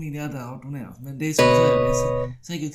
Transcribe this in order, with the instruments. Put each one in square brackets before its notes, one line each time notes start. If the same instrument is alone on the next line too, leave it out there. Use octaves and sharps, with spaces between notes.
[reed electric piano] D2 B2 [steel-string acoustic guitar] B4 C#5 D#5